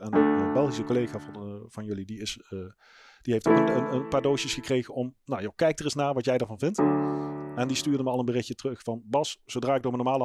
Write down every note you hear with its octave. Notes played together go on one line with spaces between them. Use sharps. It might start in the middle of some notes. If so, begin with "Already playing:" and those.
D2 D3 A3
E3 A3 E4
D2 D3 F#3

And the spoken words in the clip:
En een Belgische collega van, van jullie, die, is, die heeft ook een, een, een paar doosjes gekregen om, nou joh, kijk er eens naar wat jij daarvan vindt. En die stuurde me al een berichtje terug van, Bas, zodra ik door mijn normale